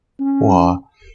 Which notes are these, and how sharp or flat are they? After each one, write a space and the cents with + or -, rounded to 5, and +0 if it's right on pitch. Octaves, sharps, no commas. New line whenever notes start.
C#4 -15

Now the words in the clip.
我